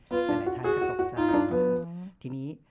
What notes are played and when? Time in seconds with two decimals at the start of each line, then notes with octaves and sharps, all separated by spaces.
0.11 B3 F4
0.29 D4
0.46 F#4
0.64 F#4 G#4
0.81 F#4
0.99 F#4
1.16 D#4 F4
1.28 D#4
1.34 D4
1.51 B3